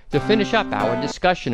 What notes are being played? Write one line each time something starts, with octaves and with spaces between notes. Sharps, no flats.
C3 G3 C4
F#3 B3 E4 A4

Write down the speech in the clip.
to finish up our discussion